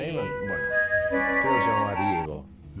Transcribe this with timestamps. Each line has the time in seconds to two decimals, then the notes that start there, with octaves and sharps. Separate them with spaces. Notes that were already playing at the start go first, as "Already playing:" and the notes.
0.13 B4
0.47 G#6
0.70 D#5 G#6
1.11 C#4 B4 D5
1.44 C#4 A#5
1.94 G5 A5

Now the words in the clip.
Neyman? Bueno, creo que se llamaba Diego,